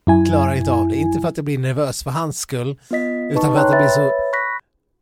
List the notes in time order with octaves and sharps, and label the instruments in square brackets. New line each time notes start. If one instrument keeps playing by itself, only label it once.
[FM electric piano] F#2 E4 G#5
[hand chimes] B3 F4 D#5 B6
D#4 B4 D#5 A5 C#6
C#5 G5 A#5 C6 F#6
B4 C#5 E5 B5 A6
B5 C#6 F#6 A#6 B6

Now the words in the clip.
klarar inte av det. Inte för att jag blir nervös för hans skull, utan för att jag blir så